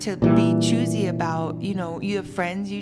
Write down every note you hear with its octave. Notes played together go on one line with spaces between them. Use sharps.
A#2 E3 G3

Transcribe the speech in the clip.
to be choosy about, you know, you have friends you